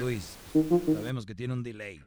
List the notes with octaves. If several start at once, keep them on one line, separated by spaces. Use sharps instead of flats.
D#3
F3
D#3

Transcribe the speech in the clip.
Luis. Pues, sabemos que tiene un delay.